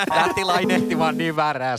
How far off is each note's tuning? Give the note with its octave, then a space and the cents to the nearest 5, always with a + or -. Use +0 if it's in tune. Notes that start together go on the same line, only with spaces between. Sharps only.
G5 -30 A#5 +10 C#6 +15
G#3 +0 B3 +0 A4 -20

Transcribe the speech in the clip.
lähti lainehtimaan niin väärään